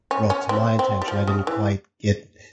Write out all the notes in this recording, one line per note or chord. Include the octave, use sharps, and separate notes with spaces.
C#4
C#4
C4
C4
G3
F3
C#3
E3